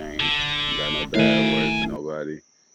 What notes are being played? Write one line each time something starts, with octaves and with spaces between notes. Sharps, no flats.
D3
D#3 A3 E4 F5 G#5